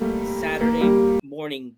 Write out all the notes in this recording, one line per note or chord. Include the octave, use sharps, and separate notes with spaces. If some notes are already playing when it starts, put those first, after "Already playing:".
Already playing: G3 A3 A#3
A#3
G3 A#3